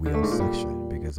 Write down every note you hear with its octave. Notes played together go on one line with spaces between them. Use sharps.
D3
A3
G#2
A#2
G3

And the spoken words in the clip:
wheels section because